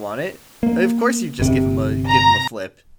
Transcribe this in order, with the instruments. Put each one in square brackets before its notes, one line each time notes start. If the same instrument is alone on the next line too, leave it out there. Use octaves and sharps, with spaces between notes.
[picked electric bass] A#3
G1 C3
[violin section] A#5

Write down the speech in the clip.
want it. Of course, you just give him a give him a flip.